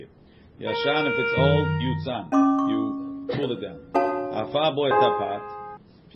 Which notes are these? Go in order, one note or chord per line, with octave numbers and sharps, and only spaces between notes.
A#4 A#5
F#2 D#3
C#4 D#5 C6 D6
C#6
B4
D4 F#4 A4 C#5 F5 A5
G#4 C5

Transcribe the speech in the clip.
it. Yashan, if it's old, yutzan, you pull it down. Afa bo etapat, if